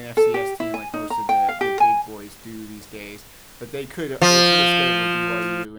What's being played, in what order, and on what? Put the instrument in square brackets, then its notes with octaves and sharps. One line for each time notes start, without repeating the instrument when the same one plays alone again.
[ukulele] A4
G4
E4
G#5
D#4
A#5
G5
F5
G4
G#5
[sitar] F3